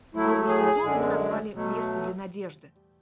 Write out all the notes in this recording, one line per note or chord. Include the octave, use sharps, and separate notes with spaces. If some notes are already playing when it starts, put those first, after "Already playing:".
A2 F#3 A3 E4
G#4
F#2 D3 G#3
B2 F#3 A3